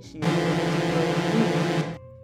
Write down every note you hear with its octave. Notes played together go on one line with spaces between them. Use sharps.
D3 E3 F3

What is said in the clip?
She is able to grow unity.